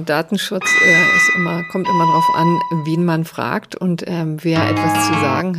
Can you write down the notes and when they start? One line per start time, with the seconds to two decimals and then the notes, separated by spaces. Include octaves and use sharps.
0.63 D#6 B6
1.84 B5
4.56 G#2
4.77 G#4
4.95 A#3
5.13 A3